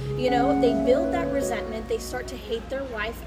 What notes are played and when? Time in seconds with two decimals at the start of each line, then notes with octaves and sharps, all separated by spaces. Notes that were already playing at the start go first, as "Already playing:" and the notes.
Already playing: G#4
0.28 C#4 F#5
0.66 A#3 E5
0.85 C#5
1.04 A#3 B4
1.23 C#5
1.42 F#4 D#5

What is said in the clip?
You know, they build that resentment. They start to hate their wife.